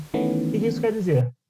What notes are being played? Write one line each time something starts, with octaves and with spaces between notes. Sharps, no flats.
D#3 E3 A3 B3 C#4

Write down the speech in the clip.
O que isso quer dizer?